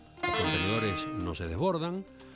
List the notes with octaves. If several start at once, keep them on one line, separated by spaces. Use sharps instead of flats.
F4
A3
D#3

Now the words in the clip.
Los contenedores no se desbordan,